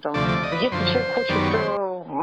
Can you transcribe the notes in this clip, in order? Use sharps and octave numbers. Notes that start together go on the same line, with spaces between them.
D2 C3 F3 A3 D5
D5
D#5
B4
F#2 D3 F3 C5
F#2 D#3 G3 B3 D5
C#5
C5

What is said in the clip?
Там, если человек хочет э,